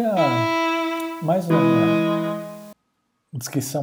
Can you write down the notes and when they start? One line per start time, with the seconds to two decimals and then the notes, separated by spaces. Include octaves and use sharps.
0.16 E4
1.50 E3 G#3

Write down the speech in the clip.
é há mais uma, descrição